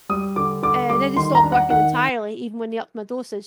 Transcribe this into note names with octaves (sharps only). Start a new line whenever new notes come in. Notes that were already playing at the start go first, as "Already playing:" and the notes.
G3 D#6
D3 D6
D3 D6
G3 D6
D#3 C6
A#5
D4
F#5
D#3 F#5